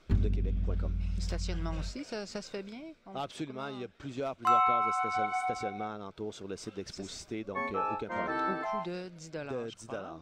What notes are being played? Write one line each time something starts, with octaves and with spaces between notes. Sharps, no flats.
G1 F2
F#5 C6 E6
C#3 A#3 C4 A5 C#6
G#2 G#5 A5 D6 E6
F3 G3 A#3 D#4 A#4 C6
D#3 C4 E4 G4 A4
E5 G5 A5 C6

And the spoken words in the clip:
Québec.com. Le stationnement aussi, ça, ça se fait bien? On- Absolument, comment- il y a plusieurs, plusieurs cases de station- stationnement alentour sur le site d'Exposité, donc euh, aucun problème. Au coût de 10 De je 10 crois.